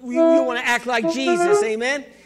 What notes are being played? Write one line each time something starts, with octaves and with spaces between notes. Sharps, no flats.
E4
E4
F4
F4
G#4